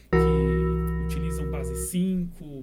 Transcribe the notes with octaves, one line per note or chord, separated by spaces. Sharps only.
C2 E3 F#4 A#4 E6 A#6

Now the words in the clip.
que utilizam base 5,